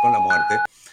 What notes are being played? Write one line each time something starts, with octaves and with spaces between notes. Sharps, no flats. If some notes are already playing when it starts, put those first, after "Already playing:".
Already playing: G#5
F#6